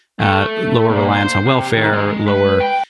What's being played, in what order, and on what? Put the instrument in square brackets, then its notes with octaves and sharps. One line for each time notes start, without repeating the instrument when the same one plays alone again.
[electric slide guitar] A3
A#2
C5
C3
D#3
G#3
B4
G5